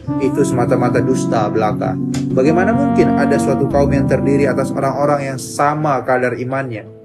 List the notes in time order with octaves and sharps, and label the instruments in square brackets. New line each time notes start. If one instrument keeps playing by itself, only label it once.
[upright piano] C#3 [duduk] D4
[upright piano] C#3
[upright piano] F#3 [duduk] E4
[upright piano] C#3
[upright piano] C#3 [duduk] E4
[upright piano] B3
C#3
F#3
F#3
C#3
F#3
C#3
C#3
B3
C#3
F#3
[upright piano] F#2 [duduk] A#3
[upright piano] F#2
C#3
F#2
F#2
F#2
E3
E3
[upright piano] C#3 [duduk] A#3
[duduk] G3
[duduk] F#3 [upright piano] B3
[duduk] G3
[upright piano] C#3
C#3
E3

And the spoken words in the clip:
itu semata-mata dusta belaka. Bagaimana mungkin ada suatu kaum yang terdiri atas orang-orang yang sama kadar imannya,